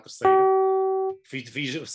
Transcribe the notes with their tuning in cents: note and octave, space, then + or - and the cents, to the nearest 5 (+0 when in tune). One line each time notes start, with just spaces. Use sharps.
G4 -45